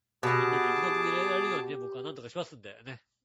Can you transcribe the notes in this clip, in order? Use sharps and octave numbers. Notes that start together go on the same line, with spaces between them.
B2 G4 G#4 A5 D6